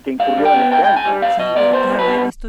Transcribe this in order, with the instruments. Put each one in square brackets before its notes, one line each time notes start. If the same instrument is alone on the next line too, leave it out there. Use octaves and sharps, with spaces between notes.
[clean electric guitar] G#2 F5
G3
G5
B3
G#2 G5
G#2 G5
G#5
G3
C2 F5
B2 D#5
B3 D5
C2 C5
C2
B4
B2